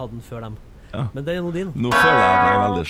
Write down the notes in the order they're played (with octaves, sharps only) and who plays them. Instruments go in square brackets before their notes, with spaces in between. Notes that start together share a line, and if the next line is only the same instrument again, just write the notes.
[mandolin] A3 B4 C#5 [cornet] B3 [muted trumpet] C#4 [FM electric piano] C#6